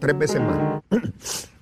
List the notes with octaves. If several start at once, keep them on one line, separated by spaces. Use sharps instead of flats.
F#3
G#3
D#3
D3
D#3